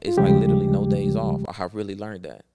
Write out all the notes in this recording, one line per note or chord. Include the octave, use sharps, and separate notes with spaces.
F4
D#2 C#3 F3 G3 G#3 G4